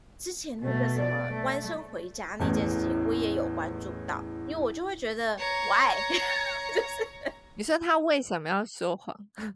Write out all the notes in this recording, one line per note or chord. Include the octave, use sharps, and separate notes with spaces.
B2 A3
D5
A3
A1 E2 A2
C#5 A#5